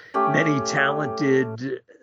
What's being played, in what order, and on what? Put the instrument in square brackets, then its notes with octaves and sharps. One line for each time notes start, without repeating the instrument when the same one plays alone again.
[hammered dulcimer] A3 C#4 G4